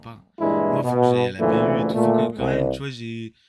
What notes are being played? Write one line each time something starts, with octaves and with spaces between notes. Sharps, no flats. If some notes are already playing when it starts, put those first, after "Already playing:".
G2 A#2 E3 G#3 D4 E4
B2
D2 A#2 C#3 E3 A3
A#2 A3
C2